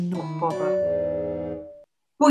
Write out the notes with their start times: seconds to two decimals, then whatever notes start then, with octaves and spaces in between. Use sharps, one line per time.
0.14 D#3 E4
0.50 F#3 F#4 D5
0.75 E2 G#2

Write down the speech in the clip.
not bother. Well,